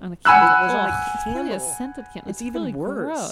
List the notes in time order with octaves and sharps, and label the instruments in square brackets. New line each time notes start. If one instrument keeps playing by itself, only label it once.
[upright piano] F#5 G#5 B5 E6 F#6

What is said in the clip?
On a candle. It was on a Ugh, candle. really a scented candle. It's, It's even really worse.